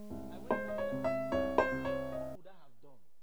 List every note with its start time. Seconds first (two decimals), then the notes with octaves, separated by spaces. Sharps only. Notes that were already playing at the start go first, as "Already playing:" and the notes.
Already playing: G#3
0.10 C2
0.51 G#3 C5
0.68 D#5
0.78 C#5
0.92 C3
1.04 E5
1.32 C2 C#5
1.58 C5
1.72 C3
1.85 C#5
2.12 D#5